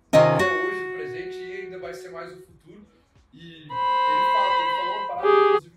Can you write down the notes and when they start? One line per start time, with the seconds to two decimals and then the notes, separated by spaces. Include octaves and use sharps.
0.13 C3 D#3 C#4 F4 D#5 G#5
0.39 F#4
3.74 C5 B5
5.20 G4 G#4